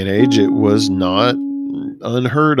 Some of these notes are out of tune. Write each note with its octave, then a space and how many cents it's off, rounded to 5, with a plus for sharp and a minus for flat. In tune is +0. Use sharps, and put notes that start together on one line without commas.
C#4 +10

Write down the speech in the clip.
and age, it was not unheard